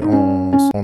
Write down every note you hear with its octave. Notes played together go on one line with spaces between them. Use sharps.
D#4
C#4
C#4